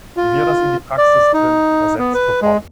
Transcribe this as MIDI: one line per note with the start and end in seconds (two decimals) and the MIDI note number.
0.17 0.77 65
0.98 1.32 74
1.33 1.95 63
1.98 2.13 59
2.14 2.40 71
2.42 2.57 56